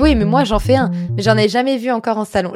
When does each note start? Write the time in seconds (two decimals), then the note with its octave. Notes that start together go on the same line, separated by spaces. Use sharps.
0.02 C2
0.21 E3
0.52 D#1
0.65 G#2
0.81 F3
1.08 A#2
1.25 B2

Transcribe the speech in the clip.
Oui, mais moi, j'en fais un. Mais j'en ai jamais vu encore en salon.